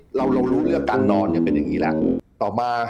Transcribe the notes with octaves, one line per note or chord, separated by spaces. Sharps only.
D1
B2
C#2
C3
G#2
E2
D2
D1
D#2
F1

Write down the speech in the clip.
เราเรารู้เรื่องการนอนเนี่ยเป็นอย่างนี้แล้วต่อมา